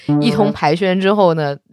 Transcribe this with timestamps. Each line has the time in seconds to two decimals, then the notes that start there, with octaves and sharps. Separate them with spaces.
0.09 D3